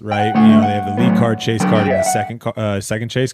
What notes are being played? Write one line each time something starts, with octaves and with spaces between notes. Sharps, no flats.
G5
F#5
D3 A3 F#5
E5
F#5
A2 F#3 B3
D3 F#3 B3 G5
G5
E5
F#5